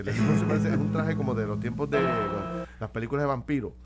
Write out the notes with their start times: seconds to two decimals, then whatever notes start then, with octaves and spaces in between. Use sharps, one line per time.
0.18 A2 E3 G#3
1.93 F3 E4 A#4 C5 E5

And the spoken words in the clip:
El de Luis Fonsi parece, es un traje como de los tiempos de bueno, las películas de vampiros.